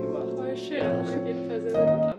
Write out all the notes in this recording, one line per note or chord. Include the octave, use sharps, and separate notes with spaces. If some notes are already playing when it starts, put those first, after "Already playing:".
Already playing: A#2 F#3 A3 C#4 C5
A2 F3 C4 C#5
D#3 A#3 C#4 D#5
D#5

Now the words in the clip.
gemacht. Voll schön, ja. das sich auf jeden Fall sehr, sehr gut an.